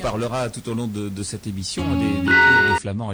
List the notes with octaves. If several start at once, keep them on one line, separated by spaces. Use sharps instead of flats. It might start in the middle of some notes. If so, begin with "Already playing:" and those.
F2 C#4
F#4 G#4 A#5 F#6 B6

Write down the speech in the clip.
parlera tout au long de, de cette émission hein, des, des cours de flamand à